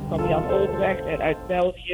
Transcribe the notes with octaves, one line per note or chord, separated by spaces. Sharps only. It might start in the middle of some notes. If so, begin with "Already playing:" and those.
Already playing: E1 D2 D3 G3
F4 A4
A4 C5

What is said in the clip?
kwam Jan Olbrecht en uit België.